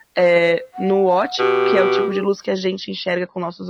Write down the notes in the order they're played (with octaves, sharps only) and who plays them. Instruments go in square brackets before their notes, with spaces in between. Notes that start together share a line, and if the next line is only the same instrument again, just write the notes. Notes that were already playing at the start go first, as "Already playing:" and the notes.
[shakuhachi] C5
F#5
[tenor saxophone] B2 [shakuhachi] G4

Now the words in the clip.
é, no ótico, que é o tipo de luz que a gente enxerga com nossos